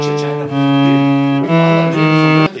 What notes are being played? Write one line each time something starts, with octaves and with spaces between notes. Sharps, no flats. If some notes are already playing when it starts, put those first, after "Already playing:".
Already playing: D3
C#3
E3
D#3